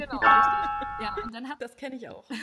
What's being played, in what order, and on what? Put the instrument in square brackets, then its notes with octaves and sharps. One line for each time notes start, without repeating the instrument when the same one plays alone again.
[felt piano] G#5 C#6 E6 F6 G6 A6